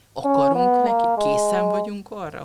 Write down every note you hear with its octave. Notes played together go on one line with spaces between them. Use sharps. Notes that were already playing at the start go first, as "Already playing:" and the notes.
C#4
B3
A#3
G#3